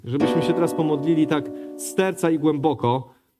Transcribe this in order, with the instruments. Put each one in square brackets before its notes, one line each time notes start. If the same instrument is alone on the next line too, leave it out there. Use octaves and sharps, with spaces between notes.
[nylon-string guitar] A#3 B3 D4 D#4 F#4 G4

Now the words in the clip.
Żebyśmy się teraz pomodlili tak z serca i głęboko,